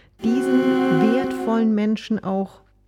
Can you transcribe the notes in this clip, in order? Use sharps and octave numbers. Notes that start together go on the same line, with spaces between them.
C4 F#4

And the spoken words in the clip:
diesen wertvollen Menschen auch